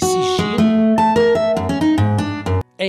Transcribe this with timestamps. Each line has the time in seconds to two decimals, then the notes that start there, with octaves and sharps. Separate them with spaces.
0.02 F#4
0.39 G#3
0.58 A3
0.98 A5
1.16 A#4
1.35 E5
1.57 F#2
1.69 C#4
1.81 D#4
1.98 G#2
2.18 D4
2.46 F#2